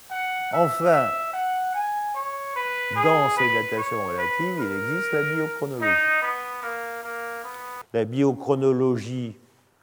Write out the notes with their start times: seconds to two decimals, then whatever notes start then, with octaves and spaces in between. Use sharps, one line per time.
0.11 F#5
0.53 E5
0.93 E5
1.33 F#5
1.74 G#5
2.14 C#5
2.56 B4
2.96 G#4
3.37 B4
3.77 C#5
4.18 B4
4.59 A#4
5.81 D#4
6.22 B3
6.63 A#3
7.03 A#3
7.44 B3